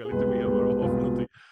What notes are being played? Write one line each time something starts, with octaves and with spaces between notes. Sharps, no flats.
G#4
C2 B2 G#3 B4
G4
C2 B2 G#3 B4
C2 B2 G#3 F4